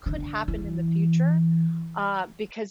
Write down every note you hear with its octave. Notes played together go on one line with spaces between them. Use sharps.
D3
E3